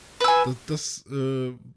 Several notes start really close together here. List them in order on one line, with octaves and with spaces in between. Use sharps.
B4 E6 G#5